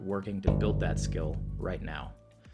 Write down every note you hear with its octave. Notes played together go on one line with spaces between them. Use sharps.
G1 E2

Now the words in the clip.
working to build that skill right now.